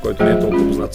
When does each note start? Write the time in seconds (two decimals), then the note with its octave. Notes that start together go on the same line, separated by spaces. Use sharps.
0.19 F3 F#3 A3 F4 G#4 C5
0.52 G#3 C#4 F4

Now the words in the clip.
който не е толкова познат